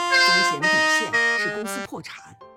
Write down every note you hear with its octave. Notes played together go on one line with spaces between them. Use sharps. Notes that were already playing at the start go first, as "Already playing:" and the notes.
Already playing: F4
C5
D#4 D#5
A#3 D#5
G#3
G3